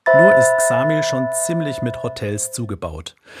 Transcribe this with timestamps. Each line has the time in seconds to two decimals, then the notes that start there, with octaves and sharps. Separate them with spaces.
0.06 C5 E5 B5 A6